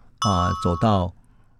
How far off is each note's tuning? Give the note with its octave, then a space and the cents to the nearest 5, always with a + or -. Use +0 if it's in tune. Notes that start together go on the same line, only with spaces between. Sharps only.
C#6 +0 E6 -30